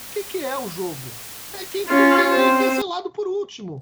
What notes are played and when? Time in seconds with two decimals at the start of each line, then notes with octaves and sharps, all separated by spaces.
1.88 C#4 F4
2.31 C4 C5